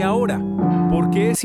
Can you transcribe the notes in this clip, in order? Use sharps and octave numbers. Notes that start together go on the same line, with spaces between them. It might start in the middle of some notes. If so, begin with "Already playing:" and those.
Already playing: A1 G2 E3 G3 G#5
F2 D3 F3